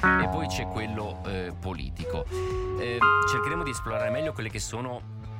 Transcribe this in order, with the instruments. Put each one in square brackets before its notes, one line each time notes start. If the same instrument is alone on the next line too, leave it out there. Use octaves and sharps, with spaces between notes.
[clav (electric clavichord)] F#3 C#4 D#5
F#2
[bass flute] B4
F#4
[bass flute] G#4 [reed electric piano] C6 D#6 F6
[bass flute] D#5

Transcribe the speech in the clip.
e poi c'è quello eh, politico. Eh, cercheremo di esplorare meglio quelle che sono